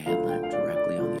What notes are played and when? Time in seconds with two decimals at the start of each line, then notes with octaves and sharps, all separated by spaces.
0.06 D2 D3 F3 F5
0.28 G5
0.43 F5
0.52 D5
0.75 D5
0.98 D3 F3